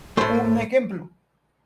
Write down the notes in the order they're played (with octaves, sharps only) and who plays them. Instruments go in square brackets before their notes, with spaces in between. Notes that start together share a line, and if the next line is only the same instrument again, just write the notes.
[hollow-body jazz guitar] A2 A3 C5